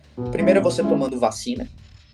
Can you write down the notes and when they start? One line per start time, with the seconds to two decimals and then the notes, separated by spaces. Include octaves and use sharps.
0.17 B2
0.39 G#3 C#4 E4
0.60 B2
0.80 G#3 C#4 E4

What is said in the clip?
A primeira é você tomando vacina,